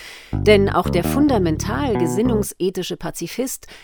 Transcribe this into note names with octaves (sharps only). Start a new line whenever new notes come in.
G1
C#2
D#2
D1
B2
C2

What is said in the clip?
Denn auch der fundamental gesinnungsethische Pazifist